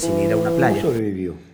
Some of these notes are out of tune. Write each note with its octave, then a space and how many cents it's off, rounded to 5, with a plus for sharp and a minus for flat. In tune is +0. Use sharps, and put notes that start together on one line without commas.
E3 +25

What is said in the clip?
sin ir a una playa. ¿Cómo sobrevivió?